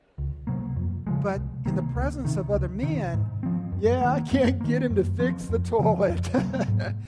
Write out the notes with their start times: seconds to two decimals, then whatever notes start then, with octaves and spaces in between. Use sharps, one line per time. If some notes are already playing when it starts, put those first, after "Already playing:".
0.18 C#2
0.47 C3 F#3 A#3
0.76 F2
1.07 C#3 F3 G#3
1.37 C2
1.66 C3 D#3 A#3
1.95 C#2
2.25 C3 D#3
2.54 C#2
2.83 C3 D#3
3.14 G#2
3.43 F3 C4
3.72 F#2
4.01 D#3 A#3
4.32 F#2
4.61 D#3 A#3
4.90 F#2
5.20 F3 C4
5.49 F2
5.79 C#3 F3
6.09 F2
6.38 C3 F#3 A#3
6.68 G#2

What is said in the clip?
But in the presence of other men, yeah, I can't get him to fix the toilet.